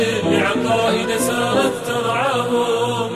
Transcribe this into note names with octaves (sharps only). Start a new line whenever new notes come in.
B4
E3 G3 C4 E4
A#4
A4
B2 A#4
B4
F#3 A3 A4
B4
B4
B2 C5
C5
G#3 C4 D#4 G4
B4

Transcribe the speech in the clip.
لعقائد سارت ترعاهم.